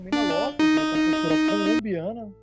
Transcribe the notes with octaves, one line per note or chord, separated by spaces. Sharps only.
D4
D#4